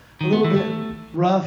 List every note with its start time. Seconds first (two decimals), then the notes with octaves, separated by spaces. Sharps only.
0.21 D#3
0.33 B3
0.45 E3
0.56 A3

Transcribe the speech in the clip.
a little bit rough.